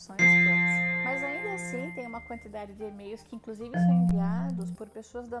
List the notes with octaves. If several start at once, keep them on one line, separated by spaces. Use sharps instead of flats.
F3 C7
F3